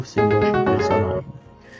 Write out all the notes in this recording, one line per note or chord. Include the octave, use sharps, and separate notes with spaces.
G#3 G#4
G#4
G#3 G#4
F#4
F#2 F#4
G#4
F#2 A4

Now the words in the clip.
всем вашим персонажам.